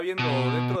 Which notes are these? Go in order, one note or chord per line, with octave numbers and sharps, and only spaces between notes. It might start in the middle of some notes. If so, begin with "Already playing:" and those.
B2